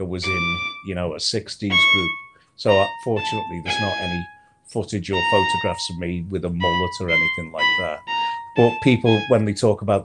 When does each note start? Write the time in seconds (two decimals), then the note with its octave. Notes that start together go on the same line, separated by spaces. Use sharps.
0.23 D6
1.71 C#6
2.68 A#5
3.17 A5
3.67 G#5
5.14 A#5
6.61 B5
7.10 C6
7.59 B5
8.08 A#5
8.57 A5
9.06 G#5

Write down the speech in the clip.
I was in, you know, a '60s group. So uh, fortunately, there's not any footage or photographs of me with a mullet or anything like that. But people, when they talk about